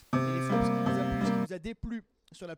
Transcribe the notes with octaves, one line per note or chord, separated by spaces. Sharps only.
C3
G3 A#3
C3
G3 A#3